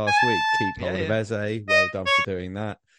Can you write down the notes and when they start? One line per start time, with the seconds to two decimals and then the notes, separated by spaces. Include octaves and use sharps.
0.07 G#5
0.19 A5
1.69 D#5
2.07 C#5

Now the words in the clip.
last week, keep Yeah, hold yeah. of Eze. Well done for doing that.